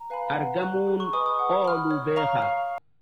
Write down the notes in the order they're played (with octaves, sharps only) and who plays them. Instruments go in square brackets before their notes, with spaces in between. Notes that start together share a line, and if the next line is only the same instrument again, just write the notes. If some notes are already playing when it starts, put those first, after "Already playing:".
Already playing: [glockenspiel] A#5
[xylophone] B4 F5 G#5 B5
F#5
C#6 F#6
G#4
[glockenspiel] C#6
[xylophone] B4 D#5 G#5 B5 [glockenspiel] D#6
[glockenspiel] D#6
[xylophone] F#5
B5 F6
C#5
F5 A#5 C#6 F6
F5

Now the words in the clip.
argamuun ooluu beekaa